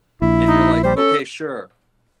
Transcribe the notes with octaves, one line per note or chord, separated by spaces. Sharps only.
A#1 E4
D#4
G3 C5
C#4 A4